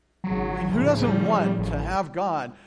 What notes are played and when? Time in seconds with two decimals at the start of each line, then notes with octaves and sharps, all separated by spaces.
0.24 G#1 C#3 F#3
0.70 D2 A2 C#3 F3
1.02 G3
1.59 A1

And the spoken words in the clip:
I mean, who doesn't want to have God?